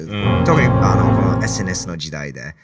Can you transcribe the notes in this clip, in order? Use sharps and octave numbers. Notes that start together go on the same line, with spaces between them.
A1 F2 C3 A#3 C4 C#4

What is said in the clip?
う ん特にうんあのこの SNS の時代で。